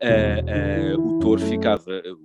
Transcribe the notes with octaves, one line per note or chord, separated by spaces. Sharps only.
E1
E1
D3
E3
E4
F#2
A3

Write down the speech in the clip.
o touro ficava